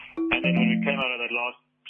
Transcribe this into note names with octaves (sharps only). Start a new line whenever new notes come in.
E4
F3
A3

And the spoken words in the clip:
And then when we came out of that last